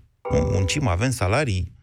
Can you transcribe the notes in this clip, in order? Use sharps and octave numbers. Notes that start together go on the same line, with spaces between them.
G4 G#4 B4 G5 B5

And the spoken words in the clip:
nu, muncim, avem salarii,